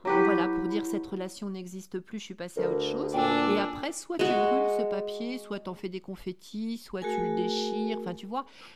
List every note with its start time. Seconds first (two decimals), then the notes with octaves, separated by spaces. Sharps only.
0.05 F#3 E4 G4 B4
2.57 D2 A#4
3.14 A#2 D4 G5 G#5 E6
4.19 G#3 F#4
7.02 A3 F#4 G#4 A#4 G#5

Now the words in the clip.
voilà, pour dire cette relation n'existe plus, je suis passée à autre chose. Et après, soit tu brûles ce papier, soit tu en fais des confettis, soit tu le déchires. Enfin, tu vois,